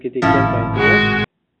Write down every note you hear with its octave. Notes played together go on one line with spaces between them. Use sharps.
G#1 A2 C3 F3 C#4 E4
G#3 F#4